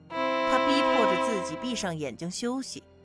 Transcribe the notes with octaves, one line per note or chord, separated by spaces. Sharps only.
C4 E4